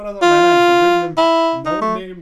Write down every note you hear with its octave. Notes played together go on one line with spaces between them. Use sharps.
F4
E4
D#4
A3